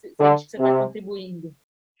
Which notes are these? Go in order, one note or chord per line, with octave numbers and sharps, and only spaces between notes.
D3
C3